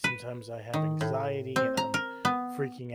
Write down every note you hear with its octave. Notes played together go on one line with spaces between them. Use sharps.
B4
D#3
A2
C4
A#5
A#4
B3